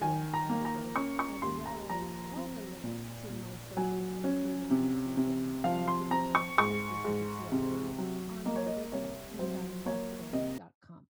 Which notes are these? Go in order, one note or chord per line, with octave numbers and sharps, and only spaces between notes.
D#3 G#5
A#5
A#3
A#5
C#4 C#6
C#6
D#2 C6
A#5
F3 A#5
C4
A#2
A#2
F#3 G#5
C#4
C3
C3
F3 F5
C6
C4 A#5
C#6
G#2 C#6
G#2
C3
F#3
A#3 D#5
C#5
D#5
C2 C#5
F#3 C5
A#3 C#5
C3 D#5